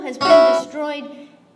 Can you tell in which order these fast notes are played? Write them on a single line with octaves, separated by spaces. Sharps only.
C#4 F#4 E4